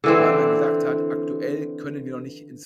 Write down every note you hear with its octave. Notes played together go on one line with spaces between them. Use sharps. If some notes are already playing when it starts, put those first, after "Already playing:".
D3 E3 C4